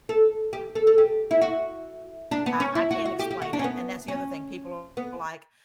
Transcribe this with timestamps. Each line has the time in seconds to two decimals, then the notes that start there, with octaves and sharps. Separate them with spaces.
0.09 A4
0.53 G4
0.75 A4
0.87 A4
0.98 G4
1.31 E4
1.41 F#4
2.31 D4
2.46 B3
2.60 C#4
2.75 E4
2.91 F#4
3.05 F#4
3.19 G4
3.31 G4
3.42 F#4
3.53 D4
3.59 C#4
3.64 B3
4.08 C#4
4.97 B3